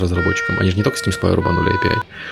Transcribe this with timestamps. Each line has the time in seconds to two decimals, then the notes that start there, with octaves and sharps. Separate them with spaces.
0.16 A#4
0.78 A#4
1.41 B4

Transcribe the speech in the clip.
разработчикам. Они же не только Steam Spy рубанули API.